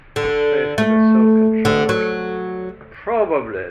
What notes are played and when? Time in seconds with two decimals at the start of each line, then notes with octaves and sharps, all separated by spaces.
0.16 D3
0.78 A3
1.65 D3
1.89 F#3